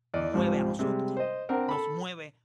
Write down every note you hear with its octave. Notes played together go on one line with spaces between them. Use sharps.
E2 D5 D#5
C#2 G#2 F3 G3 C4
C3 G3 G#3
C5 D#5
C4 D4 A#4 F#5
A4 B5